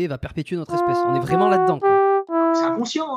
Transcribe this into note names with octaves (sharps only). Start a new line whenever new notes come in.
F4
F#4
G4
E4